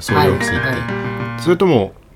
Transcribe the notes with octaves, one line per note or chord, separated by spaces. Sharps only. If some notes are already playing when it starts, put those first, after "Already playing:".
A#2 G#6
G3
A#3 A#6
G#6
A#2 G6
G#6
A#2
G3
A#2
A#2